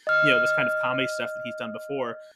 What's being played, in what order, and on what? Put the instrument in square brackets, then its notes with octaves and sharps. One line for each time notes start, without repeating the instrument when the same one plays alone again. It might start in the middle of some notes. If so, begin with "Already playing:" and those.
[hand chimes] D#5 F6